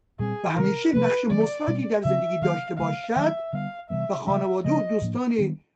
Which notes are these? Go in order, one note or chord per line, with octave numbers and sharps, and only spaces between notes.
A#2 G3 C4 G#4
C3 D#3 G#3 C4 A#4
C3 F3 A#3 B4
D#3 F#3 A#3 C#4 D5
B2 G3 C4
C#3 F#3 A3 C4 E5
D#3 F#3 A#3 F5
D3 F#3 A3 F5
D#3 F#3 A3 E5
D3 G3 B3 F5
C3 E3 G3 B3 E5
C#3 F3 G#3 E5
C#3 F3 G#3 D#5
A2 F3 A#3 D4
D#3 G3 B3 D4